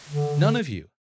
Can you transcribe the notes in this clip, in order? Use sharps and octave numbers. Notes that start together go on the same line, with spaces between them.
D3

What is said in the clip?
None of you